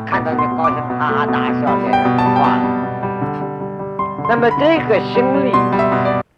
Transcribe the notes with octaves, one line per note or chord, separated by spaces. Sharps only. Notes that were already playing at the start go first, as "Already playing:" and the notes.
Already playing: A2
B2 D6
B2
C6
B2
D6
B2
B2
A3
B2
B2
G3 B5
B2
G5
B2
A5
G3
G5
B2 A5
G3
B2
G3
D3
G3
G3
G3
G3 C6
D3
C6
D3
B5
D3
B2
G3
G3
G3
B2 C6
G3
E5
B2
D5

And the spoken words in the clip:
看到你高兴，哈哈大笑，脸上就挂了。那么这个心理，